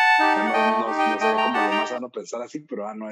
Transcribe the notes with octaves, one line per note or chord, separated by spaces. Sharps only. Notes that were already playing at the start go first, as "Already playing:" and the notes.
Already playing: F#5 A5
D#4 G4
F#5
A3 D#5 G5
D#4 G4
D#5 G5
A3 D#5 G5
G5 A#5
D#4 G4 F#5 A5
G5 A#5